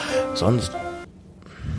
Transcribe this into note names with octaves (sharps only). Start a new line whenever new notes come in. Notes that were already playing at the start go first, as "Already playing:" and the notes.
Already playing: D4
C4
F4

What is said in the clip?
sonst.